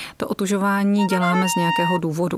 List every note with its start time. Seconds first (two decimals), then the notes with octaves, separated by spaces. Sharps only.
0.99 A#5
1.10 A#4
1.21 F5
1.32 A4
1.44 A#5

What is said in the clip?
to otužování děláme z nějakého důvodu.